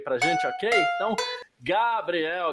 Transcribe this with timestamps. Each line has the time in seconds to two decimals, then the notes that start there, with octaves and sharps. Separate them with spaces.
0.22 F#5
0.72 F5
1.18 B4